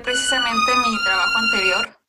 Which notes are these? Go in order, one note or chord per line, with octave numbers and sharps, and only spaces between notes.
F#6
D#6
F6